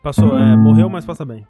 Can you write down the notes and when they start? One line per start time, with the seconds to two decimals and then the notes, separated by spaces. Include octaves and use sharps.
0.18 G#2
0.25 A3
0.32 C4
0.39 A2